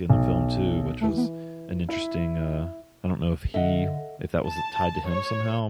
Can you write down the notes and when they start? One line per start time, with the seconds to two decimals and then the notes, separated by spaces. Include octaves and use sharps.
0.10 B1
1.03 E3
1.89 E4
3.54 D3 A4 D#5 E5 F#5
4.46 A5
5.08 C#5